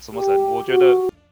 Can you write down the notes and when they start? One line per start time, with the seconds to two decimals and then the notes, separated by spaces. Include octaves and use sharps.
0.15 G4
0.66 F#4